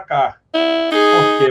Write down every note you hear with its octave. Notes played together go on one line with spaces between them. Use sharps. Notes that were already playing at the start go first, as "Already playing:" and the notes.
E4
D#4 G#4